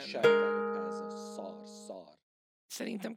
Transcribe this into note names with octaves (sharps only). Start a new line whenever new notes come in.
G#3 A#4